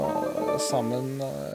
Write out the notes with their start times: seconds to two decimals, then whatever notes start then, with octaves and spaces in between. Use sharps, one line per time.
0.03 A4 A#5
0.08 D#4
0.15 A5
0.22 C5
0.26 D5
0.37 D#4 D#5
0.41 A4
0.48 D5
0.59 D5
0.69 D4 A4